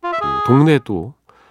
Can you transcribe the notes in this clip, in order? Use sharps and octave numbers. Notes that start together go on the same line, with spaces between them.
F4
E5
G#4